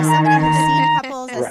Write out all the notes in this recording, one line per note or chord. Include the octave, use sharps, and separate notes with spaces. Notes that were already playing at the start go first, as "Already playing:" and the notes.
Already playing: D#3
A#5
G#5
A#5